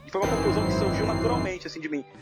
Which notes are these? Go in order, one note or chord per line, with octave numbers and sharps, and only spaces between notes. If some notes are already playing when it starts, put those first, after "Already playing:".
G#1 F#2 D#3 E3 C4 C7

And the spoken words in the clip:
E foi uma conclusão que surgiu naturalmente, assim, de mim.